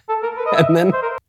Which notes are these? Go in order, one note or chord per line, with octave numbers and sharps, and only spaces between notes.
A4
A#4
B4
D#5
E5
C5
A#4